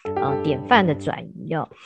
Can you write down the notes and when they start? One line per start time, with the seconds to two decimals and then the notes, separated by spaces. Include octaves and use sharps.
0.05 G2 A4
0.16 G4
0.28 G2 A4
0.50 G2
0.73 G2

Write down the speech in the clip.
呃典范的转移哦。